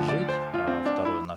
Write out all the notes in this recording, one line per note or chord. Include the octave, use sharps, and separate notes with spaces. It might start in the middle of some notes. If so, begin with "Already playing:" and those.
Already playing: D2 D3 F3
D5
C5
F4
C4
D4
E4